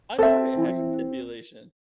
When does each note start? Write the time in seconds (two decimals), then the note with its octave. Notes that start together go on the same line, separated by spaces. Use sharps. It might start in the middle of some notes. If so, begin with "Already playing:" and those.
0.19 C4 A4 E5